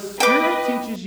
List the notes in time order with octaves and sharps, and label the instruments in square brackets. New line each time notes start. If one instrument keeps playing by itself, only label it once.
[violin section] B4 D#5 [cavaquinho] G5 D6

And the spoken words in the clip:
Spirit teaches